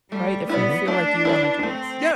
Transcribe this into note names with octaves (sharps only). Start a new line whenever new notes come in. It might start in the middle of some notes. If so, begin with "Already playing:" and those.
G3 A3
B3 E4 B4 D5
A3 D4
E4 B4 D5
A3 C4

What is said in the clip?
right? If you mm-hmm. feel like you want to do this, yeah.